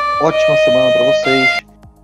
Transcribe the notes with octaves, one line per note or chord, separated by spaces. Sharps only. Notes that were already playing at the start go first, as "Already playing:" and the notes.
Already playing: D5
D#5
F5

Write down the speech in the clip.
ótima semana para vocês,